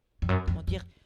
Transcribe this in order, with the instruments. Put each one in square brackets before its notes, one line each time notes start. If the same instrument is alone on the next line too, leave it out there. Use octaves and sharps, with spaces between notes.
[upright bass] F2
F#2
F2
F2